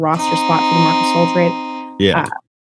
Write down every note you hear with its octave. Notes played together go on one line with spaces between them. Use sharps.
C4 D#4